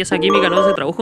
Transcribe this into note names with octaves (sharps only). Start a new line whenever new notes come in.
D#4 A#4
D6
C5 C6
D5 D6